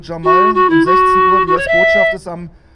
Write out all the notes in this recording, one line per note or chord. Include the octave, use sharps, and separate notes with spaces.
F#4
F#4
E4
F#4
F#4
C#5
E5